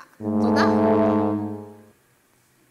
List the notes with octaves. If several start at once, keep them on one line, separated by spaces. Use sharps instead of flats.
G#2 A3